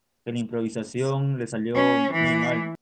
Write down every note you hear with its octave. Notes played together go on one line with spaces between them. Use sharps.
C#4
E3